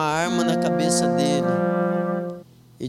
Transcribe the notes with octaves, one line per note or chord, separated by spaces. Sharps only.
F3 A#3
G3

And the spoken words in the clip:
arma na cabeça dele e